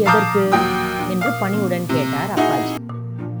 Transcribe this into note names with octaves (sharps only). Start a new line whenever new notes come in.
F5 A5 A#5 D6 D#6 G6
D#2 F#3 G5 D#6
F5
C3
D#4 E4 F#4 G#4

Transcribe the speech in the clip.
எதற்கு? என்று பணிவுடன் கேட்டார் அப்பாஜி.